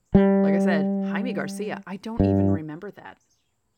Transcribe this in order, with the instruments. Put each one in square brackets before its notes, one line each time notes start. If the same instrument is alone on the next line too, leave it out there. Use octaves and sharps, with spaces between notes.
[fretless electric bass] G3
G2